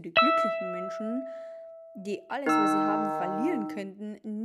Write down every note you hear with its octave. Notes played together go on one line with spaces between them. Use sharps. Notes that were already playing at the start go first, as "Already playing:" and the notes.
E5 E6
D#3 D#4 E6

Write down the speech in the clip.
den glücklichen Menschen die alles, was sie haben, verlieren könnten,